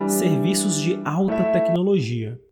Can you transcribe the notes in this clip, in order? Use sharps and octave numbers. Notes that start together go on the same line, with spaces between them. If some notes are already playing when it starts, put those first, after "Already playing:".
Already playing: E3 G3 D4
A3 E4 A4 E5